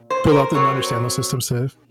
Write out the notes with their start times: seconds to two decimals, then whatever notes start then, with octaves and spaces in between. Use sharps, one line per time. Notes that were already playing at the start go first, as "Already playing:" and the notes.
Already playing: A#2
0.10 C5
0.32 A#4
0.54 F#3 C4 C#5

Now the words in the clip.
build out and understand those systems to